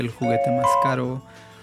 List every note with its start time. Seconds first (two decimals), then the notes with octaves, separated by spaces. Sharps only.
0.22 C#5 F5
0.64 B5 C6